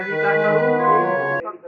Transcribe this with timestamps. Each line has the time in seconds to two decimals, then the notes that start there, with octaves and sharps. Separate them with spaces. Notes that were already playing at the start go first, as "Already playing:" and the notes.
Already playing: B4
0.09 D#3
0.27 G#3
0.45 D#3
0.62 B3
0.79 F4 C#5
0.97 F#3
1.13 C#3